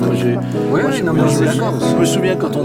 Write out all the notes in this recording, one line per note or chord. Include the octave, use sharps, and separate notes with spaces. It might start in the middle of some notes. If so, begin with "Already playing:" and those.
Already playing: B2 F#3 A#3 C#4 E4
D#3 G#3 B3
C3 E3 A3
C#3 E3 G#3 B3 E4